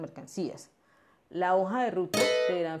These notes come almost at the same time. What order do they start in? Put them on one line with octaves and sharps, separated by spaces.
D#5 A4 B4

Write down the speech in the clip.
mercancías. La hoja de ruta deberán